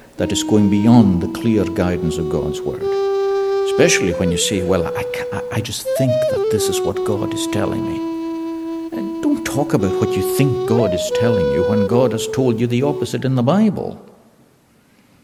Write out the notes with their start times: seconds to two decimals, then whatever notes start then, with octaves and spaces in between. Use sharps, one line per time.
0.18 D#4
0.99 F#4
1.04 E4
1.92 F#4
2.79 G4
4.10 C5
4.21 B4
4.31 A4
4.42 B4
5.85 C5
5.96 E5
6.07 D#5
6.29 C5
6.36 G4
6.44 A4
6.58 G4
6.72 F#4
6.94 F#4
7.16 E4
8.91 E4
9.78 F#4
10.66 G4
10.79 E5
10.87 D#5
11.10 B4
11.89 G4
11.97 A4
12.85 F#4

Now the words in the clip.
that is going beyond the clear guidance of God's word. Especially when you say, Well, I, I just think that this is what God is telling me. Don't talk about what you think God is telling you when God has told you the opposite in the Bible.